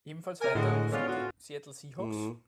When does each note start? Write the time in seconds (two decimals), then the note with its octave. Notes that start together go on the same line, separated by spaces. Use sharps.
0.41 C3 A#4 G#5
0.55 A2 D3 G#3 F#4
0.92 D3 G#3 B3 C#4 F4
1.08 F4 F#4